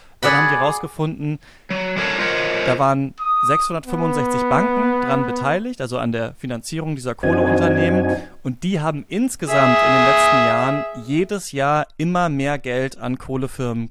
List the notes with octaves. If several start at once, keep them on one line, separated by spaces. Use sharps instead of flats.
G#4 D5 F#5 B5
F#3
F#3 G3 D4 A4 A#4 C#5
F4 A#4 C5 C#5 D#5 F#5
D#6
B3
F#2 C4 D4 D#4 F#4 G#5
G#4 E5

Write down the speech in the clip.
dann haben die rausgefunden, da waren 665 Banken dran beteiligt, also an der Finanzierung dieser Kohleunternehmen. Und die haben insgesamt in den letzten Jahren jedes Jahr immer mehr Geld an Kohlefirmen